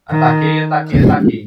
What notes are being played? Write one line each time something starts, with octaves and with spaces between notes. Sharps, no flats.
D#3